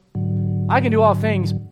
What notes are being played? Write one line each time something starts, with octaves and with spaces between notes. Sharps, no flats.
G#2 D3 F#3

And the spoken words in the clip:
I can do all things